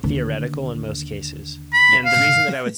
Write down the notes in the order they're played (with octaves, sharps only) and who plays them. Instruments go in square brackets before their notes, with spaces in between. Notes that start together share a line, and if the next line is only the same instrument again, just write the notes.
[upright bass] D#2 D3
[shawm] B5
F5